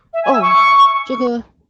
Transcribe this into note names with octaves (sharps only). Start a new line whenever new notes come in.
E5
G#5
E6
C#6